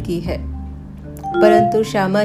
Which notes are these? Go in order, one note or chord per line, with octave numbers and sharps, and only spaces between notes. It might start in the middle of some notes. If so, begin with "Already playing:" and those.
G5
F4
F5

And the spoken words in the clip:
की है। परंतु श्यामा